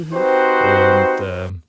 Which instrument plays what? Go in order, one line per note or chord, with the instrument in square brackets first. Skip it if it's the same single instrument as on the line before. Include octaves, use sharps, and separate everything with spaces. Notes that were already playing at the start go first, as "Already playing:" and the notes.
[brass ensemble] C4 D#4 F#4 G4 B4 C5